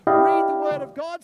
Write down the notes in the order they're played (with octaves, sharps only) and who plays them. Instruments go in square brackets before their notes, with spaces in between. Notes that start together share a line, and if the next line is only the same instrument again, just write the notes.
[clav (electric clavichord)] E4 G4 D5 D#5 F5